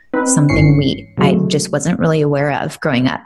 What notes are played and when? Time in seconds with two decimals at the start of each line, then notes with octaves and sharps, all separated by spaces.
0.14 C4 D#4 B4
0.49 G1 G#2 E3 C#4 C7 C#7
1.18 C3 F#3 G#3 A3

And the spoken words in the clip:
something we I just wasn't really aware of growing up.